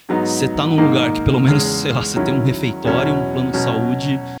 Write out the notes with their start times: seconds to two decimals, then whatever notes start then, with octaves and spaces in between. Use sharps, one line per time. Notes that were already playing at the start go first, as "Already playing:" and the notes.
0.09 G#2 F#3 B3 D#4
0.78 G#2 D#3 A#3 D#4
1.47 E2 C#3 G#3
2.16 D#3 F#3 C#4 E4
2.85 E2 B2 F#3 C#4 E4
3.53 B2 F#3 C#4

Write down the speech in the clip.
Você tá num lugar que pelo menos, sei lá, você tem um refeitório, um plano de saúde